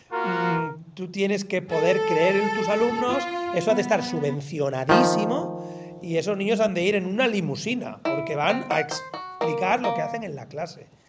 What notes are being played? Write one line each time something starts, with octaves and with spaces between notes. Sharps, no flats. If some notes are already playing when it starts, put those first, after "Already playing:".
A#3 F4 F#4 A#4
A4
F4
B3
D#3 F3
E4
C4
F#5
C5
F#4
A#3
A#3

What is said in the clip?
mmm, tú tienes que poder creer en tus alumnos, eso ha de estar subvencionadísimo, y esos niños han de ir en una limusina, porque van a explicar lo que hacen en la clase.